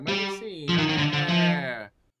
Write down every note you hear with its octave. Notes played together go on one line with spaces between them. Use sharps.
G3
F3
D#3
D#3
D3
D3
F3